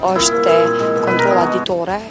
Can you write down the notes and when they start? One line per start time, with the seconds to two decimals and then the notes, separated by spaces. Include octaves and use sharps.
0.15 A#2 E4
0.32 A#2
0.47 A#2
0.64 A#2
0.80 G#3
0.96 B2
1.07 B2 B4
1.19 A#4
1.27 B2 G#4
1.42 G#3 F#4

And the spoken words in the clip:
është kontrola ditore